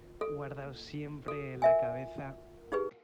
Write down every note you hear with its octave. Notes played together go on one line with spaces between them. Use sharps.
A4
A4
A#4 E5 G#5
D#4 G4 G#4 B4